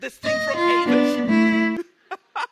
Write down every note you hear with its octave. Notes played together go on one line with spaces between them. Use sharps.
D#5
F4
B3 D4
A3 E4